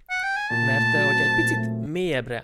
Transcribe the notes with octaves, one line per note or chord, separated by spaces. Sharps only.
F#5
G5
G#5
A#2 A5
A3
F#3
C4
A#2
A3